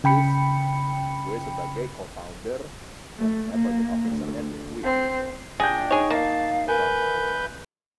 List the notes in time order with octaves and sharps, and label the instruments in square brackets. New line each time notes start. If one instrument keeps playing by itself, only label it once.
[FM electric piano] C#3 G5 B5 C#7
[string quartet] A3
A#3
D2
C4
[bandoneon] A#2 D4 [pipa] G#4 [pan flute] G5 [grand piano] G6 A#6
[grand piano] D#4 [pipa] G#4 C#5
[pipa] A#3 [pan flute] F5 [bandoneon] A5
[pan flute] A#4 [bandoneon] B4 G6 [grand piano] G#5